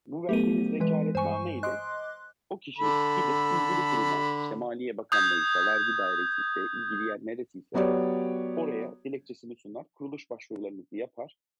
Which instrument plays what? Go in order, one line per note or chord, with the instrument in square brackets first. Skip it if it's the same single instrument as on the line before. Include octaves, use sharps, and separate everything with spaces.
[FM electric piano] F#3 A3 B3 [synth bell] G4 D#7
[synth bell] E3 G#3 B4
[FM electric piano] G2 C#6 [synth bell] C5 G#5
[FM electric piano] D#5 C6 D6 [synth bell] F#6
[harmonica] D3 A4 B5
[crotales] D#6 G6 G#6
[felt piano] F#3 B3 G4 C#5 D5